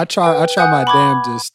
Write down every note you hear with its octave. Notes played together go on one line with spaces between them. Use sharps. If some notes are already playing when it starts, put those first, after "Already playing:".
B4 G5
F#5 G#5 D#6 F#6 G6
B5 C#6 D6 G#6